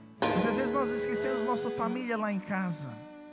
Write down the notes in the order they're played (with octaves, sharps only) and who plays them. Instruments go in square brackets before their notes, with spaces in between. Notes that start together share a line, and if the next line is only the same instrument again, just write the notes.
[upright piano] D#2 D#4 [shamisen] F3 F4 A#4 [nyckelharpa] G#4 B4